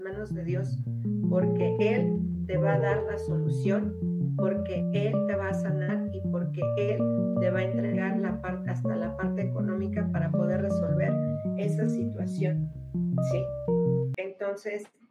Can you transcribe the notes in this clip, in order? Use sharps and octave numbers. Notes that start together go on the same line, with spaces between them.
C2
E3
C3
A#2
A#2
G#3
F3
A#2 G#4
A#2 A4
G#3 A4
F3 G#4
E2
E2
D#3 C5
C3 B4
A#4
E2 A4
E2
D#3
C3
G#3
F2
F3
C#3
G#3 D5
F2
F3
C#3
G#3 D5
F#2
F3
D3
G#3
F#2
F3
D3
A#2 D5
A#2
A#3 D5
F#3
A#2 D5
A#2
A#3
F#3
A3
C#2
F#3
B2
A3 C#5
C#2
F#3
B2
G#3
F#2
F3
D3
G#3 D5
F#2
F3 D5
D3
A#3 D#5
G#2
F#3
D#3
A#3
G#2
F#3
D#3
C2
C2
F3
C3
D#5
C2 D5
C2
F3 A#4
C3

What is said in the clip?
manos de Dios, porque Él te va a dar la solución, porque Él te va a sanar y porque Él te va a entregar la parte, hasta la parte económica para poder resolver esa situación, ¿sí? Entonces,